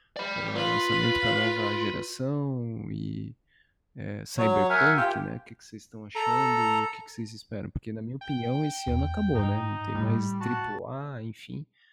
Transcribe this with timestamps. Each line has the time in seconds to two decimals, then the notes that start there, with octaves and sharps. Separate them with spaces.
0.17 D5 B5
0.55 F4 B4 B5
4.38 F#3 C#5
4.70 A#4 E5 F#5 G#5
4.97 F4 G4 G5
6.15 A4 A#5
8.21 G5
8.87 E2
9.35 G#2 D#4
9.95 A2 G3
10.41 F#4 A5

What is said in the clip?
Pelo lançamento para nova geração e é, Cyberpunk, né? O que, que vocês estão achando e o que, que vocês esperam? Porque, na minha opinião, esse ano acabou, né? Não tem mais AAA, enfim.